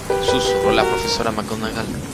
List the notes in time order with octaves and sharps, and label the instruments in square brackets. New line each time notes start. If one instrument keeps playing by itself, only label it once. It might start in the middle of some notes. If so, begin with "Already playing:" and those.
[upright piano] G4 B4
G4 B4
[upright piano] G4 [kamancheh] B4
[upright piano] G4
[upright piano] F#4 [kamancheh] A#4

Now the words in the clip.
susurró la profesora McGonagall.